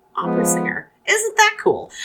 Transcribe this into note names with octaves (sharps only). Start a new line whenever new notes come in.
F3 G#3 B3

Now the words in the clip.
opera singer. Isn't that cool?